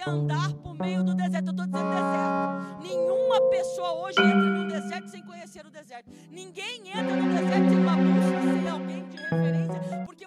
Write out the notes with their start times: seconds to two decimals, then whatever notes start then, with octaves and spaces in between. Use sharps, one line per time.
0.06 D3
0.80 F#3
1.73 G#3 C#4
2.90 A#3 C5
4.17 G3 G#3 G4
6.92 F#3 C4
9.17 G#6
9.32 E3
9.69 F#3
9.92 F5